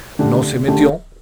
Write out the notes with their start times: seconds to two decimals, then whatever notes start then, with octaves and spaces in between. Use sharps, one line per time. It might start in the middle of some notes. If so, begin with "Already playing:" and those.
0.19 D3 A3 D4 G4
0.68 D3 A3 D4 G4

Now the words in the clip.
no se metió,